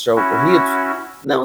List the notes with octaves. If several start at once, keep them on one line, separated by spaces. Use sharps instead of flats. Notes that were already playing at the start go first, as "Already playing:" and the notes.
C#4 E4 F#4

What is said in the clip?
já ocorridos não